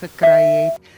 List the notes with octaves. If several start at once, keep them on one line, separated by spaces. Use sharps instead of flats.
E5